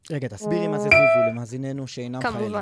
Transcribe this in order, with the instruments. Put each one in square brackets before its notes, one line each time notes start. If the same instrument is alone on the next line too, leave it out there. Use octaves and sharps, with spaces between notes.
[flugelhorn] G#3
[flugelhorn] E5 [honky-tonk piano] D7